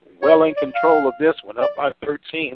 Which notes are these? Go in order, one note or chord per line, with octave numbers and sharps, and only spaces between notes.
C#5
D5
F5
D5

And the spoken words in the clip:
well in control of this one, up by 13.